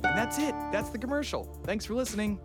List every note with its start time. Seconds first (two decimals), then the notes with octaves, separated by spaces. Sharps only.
0.04 D4 F#5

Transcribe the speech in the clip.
And that's it. That's the commercial. Thanks for listening.